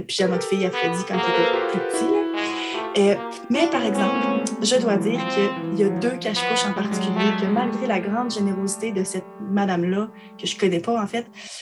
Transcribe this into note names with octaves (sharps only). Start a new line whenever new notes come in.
B4
A#4
G4 A4
B3
A#3 F#4 G#4
A#4 C5
A4 B4
F4 G4
E4 F#4
G#3
A3 F4 G4
A#3
D4 E4 F#4
B3 C#4
A#3 C4 C#4
G#3 A#3
A3 B3
G#3 A#3
G3 A3
F#3 G#3
E3
F3
F3 C4
E3
F#3
F3
B3
G#3
G3
F#3 G#3
A3
G#3
G3 A3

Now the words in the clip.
pyjamas de filles à Freddy quand il était plus petit. Euh, mais par exemple, je dois dire qu'il y a deux cache-couches en particulier que malgré la grande générosité de cette madame-là, que je ne connais pas en fait,